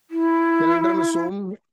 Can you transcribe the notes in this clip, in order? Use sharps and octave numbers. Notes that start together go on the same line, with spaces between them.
E4